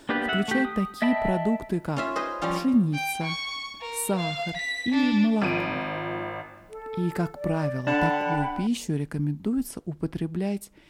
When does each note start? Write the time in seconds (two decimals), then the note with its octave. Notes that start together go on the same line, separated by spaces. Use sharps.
0.09 A#3 B3 D4 G4 B4
0.28 E5 F#5
0.48 A3 G4
0.65 D#6
1.02 D#5 E5 G5 A5 B5
1.97 C#4 F4 E5
2.16 G#4 B4 C5 D#5
2.41 F3 G3 C#4 F4
2.93 G5
3.24 C#6
3.81 A#4
4.16 F5
4.57 B6
4.92 D4
5.42 G#1 F3 D7 D#7
6.69 A4
7.35 D5
7.87 D3 D4 F#5 G5 B5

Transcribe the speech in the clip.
включает такие продукты, как пшеница, сахар или молоко. И, как правило, такую пищу рекомендуется употреблять